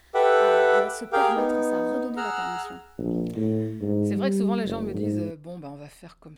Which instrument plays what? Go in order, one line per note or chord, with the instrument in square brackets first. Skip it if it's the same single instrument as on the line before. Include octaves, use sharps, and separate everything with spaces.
[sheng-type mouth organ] G4 A4 B4 E5 F#5 G5
G4 G#4 A#4 F5 G5
B3 D#4
G#4 F#5 A#5 E6 F6
[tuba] A#1
A2
G#2
G3
F#1
G#2